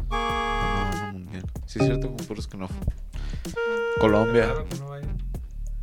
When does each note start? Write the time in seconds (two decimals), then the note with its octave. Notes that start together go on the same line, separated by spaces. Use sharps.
0.11 A#3 G#4 C#6 D6
1.80 C#3 C#4 G4 D#5 D#7
3.57 A#4